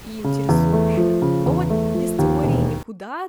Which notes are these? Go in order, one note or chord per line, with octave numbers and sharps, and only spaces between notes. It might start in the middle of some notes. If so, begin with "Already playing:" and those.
C#3
E2
A3
F3
C#3
E2
A3
F3
D#2
E1